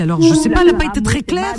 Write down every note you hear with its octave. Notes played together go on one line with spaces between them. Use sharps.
E4
D#4
F4